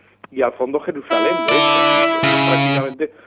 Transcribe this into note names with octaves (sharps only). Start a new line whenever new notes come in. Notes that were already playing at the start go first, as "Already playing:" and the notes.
E4
A4 D5
C#3